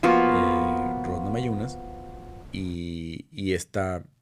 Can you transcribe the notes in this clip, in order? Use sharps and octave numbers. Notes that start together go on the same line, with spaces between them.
F3 A#3 B3 F4 F#4